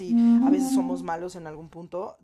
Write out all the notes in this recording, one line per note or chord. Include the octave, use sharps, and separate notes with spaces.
A#3
C4
D4
C4
C4